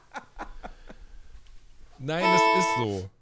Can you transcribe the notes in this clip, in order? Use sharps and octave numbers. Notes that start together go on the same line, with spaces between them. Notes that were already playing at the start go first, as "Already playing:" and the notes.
E4 A4